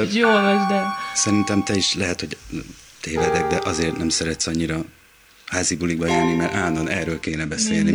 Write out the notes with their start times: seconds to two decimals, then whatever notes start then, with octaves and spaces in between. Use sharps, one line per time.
0.24 G5 C#6 D6 F#6
3.16 G4 G#4 A#4
6.08 G4 F5 A5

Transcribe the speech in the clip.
Jó olvasd de. Szerintem te is lehet, hogy tévedek, de azért nem szeretsz annyira házi bulikba járni, mert állandóan erről kéne beszélni Mindig.